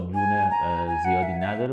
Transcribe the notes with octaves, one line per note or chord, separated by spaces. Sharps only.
G#5
A#5
G#5
F#5
E5
E5